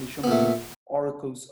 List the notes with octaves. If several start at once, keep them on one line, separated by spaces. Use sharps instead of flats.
A#2 A3 B3